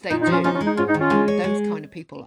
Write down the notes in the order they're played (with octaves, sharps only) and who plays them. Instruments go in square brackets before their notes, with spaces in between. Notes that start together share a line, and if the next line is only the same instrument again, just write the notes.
[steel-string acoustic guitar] A#2 [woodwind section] D#4
[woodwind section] D#4
[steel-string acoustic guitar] F3
[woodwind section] C#4 F4
[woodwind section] C#4 F4 [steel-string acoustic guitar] D#4
[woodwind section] C#4 F4
[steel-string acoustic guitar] G#3
[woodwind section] D#4
[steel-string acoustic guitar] G#2 [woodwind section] C#4 F4
[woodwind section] D#4
[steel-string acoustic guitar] D#3
[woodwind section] C#4 F4
[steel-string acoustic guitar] G#3
C#5
G#3